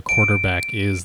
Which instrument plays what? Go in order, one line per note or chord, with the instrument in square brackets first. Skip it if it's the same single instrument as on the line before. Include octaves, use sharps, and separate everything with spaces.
[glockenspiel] D7